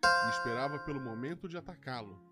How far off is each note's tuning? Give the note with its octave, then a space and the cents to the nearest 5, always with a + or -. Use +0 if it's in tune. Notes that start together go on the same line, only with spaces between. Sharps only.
C5 +0 F5 +0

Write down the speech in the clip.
e esperava pelo momento de atacá-lo.